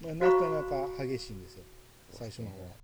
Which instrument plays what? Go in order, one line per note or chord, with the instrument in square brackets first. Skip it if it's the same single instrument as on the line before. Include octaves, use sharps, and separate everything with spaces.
[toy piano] F#4 C5 F5 A#5 B5 C#6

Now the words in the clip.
まあ、なかなか激しいんですよ。最初の方は。